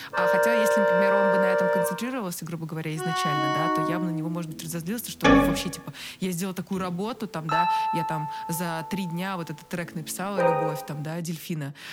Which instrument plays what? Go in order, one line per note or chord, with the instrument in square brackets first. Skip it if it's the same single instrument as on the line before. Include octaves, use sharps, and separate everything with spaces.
[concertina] A#4 C5 D5
[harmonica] F#4
[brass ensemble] D#4
[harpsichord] C#4 C#5 D5
[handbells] A5 E6
[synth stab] G#4 B4 C5 G5 A#5 D#6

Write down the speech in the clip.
А хотя, если, например, он бы на этом концентрировался, грубо говоря, изначально, да, то я бы на него, может быть, разозлился, что вообще, типа, я сделала такую работу, там, да, я там за три дня вот этот трек написала «Любовь», там, да, «Дельфина».